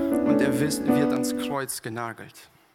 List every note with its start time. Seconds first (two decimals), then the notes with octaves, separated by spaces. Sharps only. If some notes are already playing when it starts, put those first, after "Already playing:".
Already playing: C#4 E4
0.11 B3 D4
0.26 D4
0.30 A3 C#4
0.88 B3 D4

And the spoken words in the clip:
und er wird ans Kreuz genagelt.